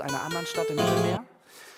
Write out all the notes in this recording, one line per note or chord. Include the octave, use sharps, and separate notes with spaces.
B4
A#4
A4
A2 F3 G#3 G#4
G4
G#4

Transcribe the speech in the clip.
einer anderen Stadt im Mittelmeer,